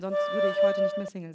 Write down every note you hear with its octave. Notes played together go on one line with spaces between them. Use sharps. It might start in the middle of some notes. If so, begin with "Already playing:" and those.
D5